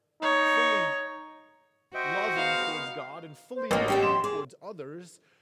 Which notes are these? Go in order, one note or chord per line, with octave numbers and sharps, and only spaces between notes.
D#4 C#5
F#4 C5 D#5 E5 G5
G#3 B3 A#4 F5
C5
A1 A#3 C#4 A#4
C#4 G4 E5 G5
C6 E7
G#4 D6